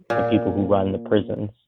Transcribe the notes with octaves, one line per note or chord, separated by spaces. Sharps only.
A#2